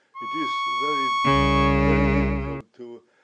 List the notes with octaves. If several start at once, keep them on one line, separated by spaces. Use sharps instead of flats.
C#6
C2 C#3